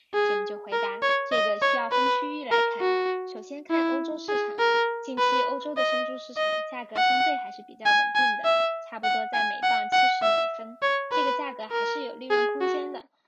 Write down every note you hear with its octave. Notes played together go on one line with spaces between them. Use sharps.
G#4
A#4
C#5
D#5
C#5
B4
A#4
F#4
E4
G#4
A#4
B4
D#5
D#5
F#5
G#5
G#5
E5
F#5
G#5
F#5
F#5
E5
C#5
B4
A#4
G#4
F#4